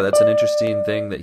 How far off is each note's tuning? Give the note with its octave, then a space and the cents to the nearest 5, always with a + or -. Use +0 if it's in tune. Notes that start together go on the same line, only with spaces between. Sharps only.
D5 +25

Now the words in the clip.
that's an interesting thing that